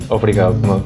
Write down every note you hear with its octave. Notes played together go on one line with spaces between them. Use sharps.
A2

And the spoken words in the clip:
Obrigado.